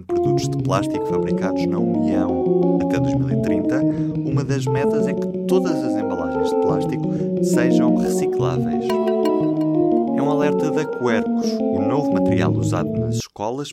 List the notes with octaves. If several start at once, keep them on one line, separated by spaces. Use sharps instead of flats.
F4
C#3
C#3
C3
D#4
A4
F3
F#3
C#4
F3
A#3
D#4
C4
F#4
F3
C#4
C#4
C3
C3
A3
D#4
D#4
D#3
D#3
D#3
C3
C3
A4
A3
F#3
F#3
F#3
C4
D#4
C4
A#4
C4
A4
C4
D#3
D#3
F#3
F#3
F3
D#4
A#3
F#3
F#4
F#4
C3
A#3
F#4
A3
F#4
D#4
D#3
D#4
F4
A#3
C#4
A4
F#3
C4
A#4
A#4
A#3
A#3
A3
C4
C#4
C#4
F#3
A2
D#3
D#3
A3
A#2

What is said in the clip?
de produtos de plástico fabricados na União. Até 2030, uma das metas é que todas as embalagens de plástico sejam recicláveis. É um alerta da Quercus, o novo material usado nas escolas